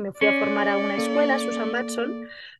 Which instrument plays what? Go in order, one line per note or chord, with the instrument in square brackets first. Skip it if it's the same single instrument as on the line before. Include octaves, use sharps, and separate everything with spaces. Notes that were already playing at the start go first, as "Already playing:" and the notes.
[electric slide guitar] C#4 [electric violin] D5
[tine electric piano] A#3 A4